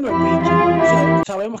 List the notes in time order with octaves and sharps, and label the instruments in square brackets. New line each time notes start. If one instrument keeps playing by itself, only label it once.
[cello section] F2 E3 G3 C4 E4 G4
F4 G#4
F2 E3 A#3 C#4 E4 G4